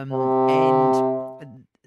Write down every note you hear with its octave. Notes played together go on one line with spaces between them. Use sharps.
C3